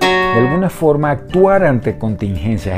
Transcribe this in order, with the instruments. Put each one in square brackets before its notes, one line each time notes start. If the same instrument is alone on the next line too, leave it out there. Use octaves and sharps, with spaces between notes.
[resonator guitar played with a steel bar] F#3 F#4